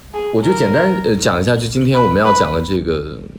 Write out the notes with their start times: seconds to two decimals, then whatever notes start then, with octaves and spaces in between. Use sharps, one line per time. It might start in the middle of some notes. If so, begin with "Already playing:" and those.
0.14 G#4
0.45 A#4
1.94 B4
2.25 B4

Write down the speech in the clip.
我就简单呃讲一下，就今天我们要讲的这个